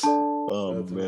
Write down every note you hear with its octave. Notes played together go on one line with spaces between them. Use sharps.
D4 A4 D5 A5